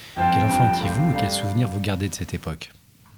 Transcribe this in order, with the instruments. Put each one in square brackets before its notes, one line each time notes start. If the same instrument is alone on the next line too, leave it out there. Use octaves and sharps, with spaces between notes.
[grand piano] F2 F3 C4 F4 [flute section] G5
[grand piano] G1 G2 F3
[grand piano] C2 C3 A3 C4 [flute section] F5
[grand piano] G2 G3 D4 G4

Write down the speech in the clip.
Quel enfant étiez-vous et quels souvenirs vous gardez de cette époque?